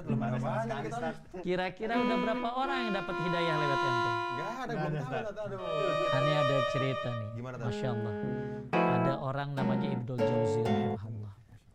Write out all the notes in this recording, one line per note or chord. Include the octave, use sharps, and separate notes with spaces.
C3 A3
B3
F4
F4 B5
D5 D#5
G#3
C#2 B2
F3 A3 E4 F#4 B4 D#5 G#5
C#3 F3 F#3 G#3 A#3
D3 A#3 A4 C#5
E2 G#2 B2 A3 F#4 F5